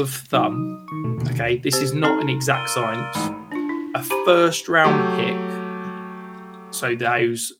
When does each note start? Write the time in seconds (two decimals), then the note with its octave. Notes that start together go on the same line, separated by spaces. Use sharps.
0.32 F#3 D#4 D#6
0.88 D#3 C#6
1.04 B2 A3
1.18 D#2 B2 D3
1.73 C4 G4 C5
2.04 C4 D#4 A4 A5 A#5
2.53 F4 A#4 D5 E6 D#7 G7
3.15 A1 G#2 B5
3.52 D4 F4
3.69 E4
4.10 G4 C5 G#5 A#5 B5 D6
4.84 F#3 A3 G4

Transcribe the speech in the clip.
of thumb, okay, this is not an exact science. A first round pick, so those